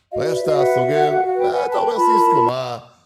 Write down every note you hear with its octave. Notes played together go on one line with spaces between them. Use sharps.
F#4 D#5 F5
D5
B4
D5 E5
F#4 D#5 F5
B4 E5 F#5
F#4
F#4
F#4 E5
F#4 F5
F#5
B4 G5
B4 F#5 G#5
B4
G5 A5
B4
F4 A5 B5
A#4
F4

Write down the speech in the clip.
ברגע שאתה סוגר, אה, אתה אומר סיסקו, מה...